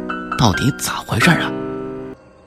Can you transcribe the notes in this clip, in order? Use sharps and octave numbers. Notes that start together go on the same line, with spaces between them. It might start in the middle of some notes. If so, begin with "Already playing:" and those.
Already playing: F#3 B3 D#4
E6 F#6
E6 F#6
F6 G6
C3 D#3 G3 E6 F#6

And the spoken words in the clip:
到底咋回事啊？”